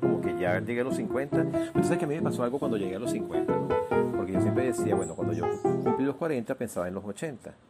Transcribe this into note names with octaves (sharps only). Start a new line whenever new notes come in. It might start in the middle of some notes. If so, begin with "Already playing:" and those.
C3 F3 G#3 F4
F4
A2 E3 G#3
B2 F#3 E4
F4
C#3 E3 G3 E4
E4
D3 F#3 F4
A#2 F3 G#3
C#3 F3 G#3 E4
F4
D3 F3 G#3 E4
F4
E4 F#4
C#3 F#3 A4 B4
A4 B4
B2 G#3 G#4 A#4
F4
A2 F#3 E4
E4
F4
F4
A2 F3 G#3 F4
F4 G4
A2 F#3 F4
F#4 G#4
C3 F3 G#3 F4 G4
G4 A4